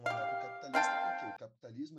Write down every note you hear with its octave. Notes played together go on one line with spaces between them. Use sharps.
G4 F5
C4 F5 G5 A5